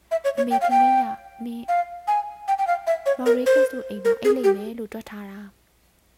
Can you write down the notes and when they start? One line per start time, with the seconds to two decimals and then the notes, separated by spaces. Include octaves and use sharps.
0.11 E5
0.24 C#5
0.38 C#5
0.51 G5
0.61 F5
0.71 G5
1.68 F5
2.08 G#5
2.48 G5
2.59 G5
2.67 F5
2.87 E5
3.06 C#5
3.26 A#4
3.46 C5
4.05 A#4
4.25 G#4
4.44 G4